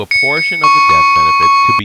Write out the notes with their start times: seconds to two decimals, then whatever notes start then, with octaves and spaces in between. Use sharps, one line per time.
0.11 C#7
0.37 C#7
0.64 C#6
0.89 C#6
1.16 C#6
1.43 C#6